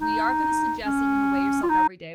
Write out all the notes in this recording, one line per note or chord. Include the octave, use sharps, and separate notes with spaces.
D#4
C#4
F4
D#4